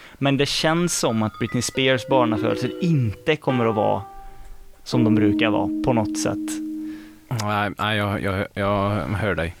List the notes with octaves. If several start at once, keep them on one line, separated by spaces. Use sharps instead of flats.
F6
D#6
D#6
B6
C5
D#4
F#4
B4
F#7
G4
A3 D#4